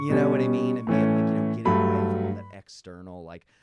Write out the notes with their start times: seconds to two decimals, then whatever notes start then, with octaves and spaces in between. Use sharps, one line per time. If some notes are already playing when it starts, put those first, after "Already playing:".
Already playing: C#6
0.09 B2 G3 C#4
0.87 A2 E3 A3 C#4
1.65 G2 F#3 A3 B5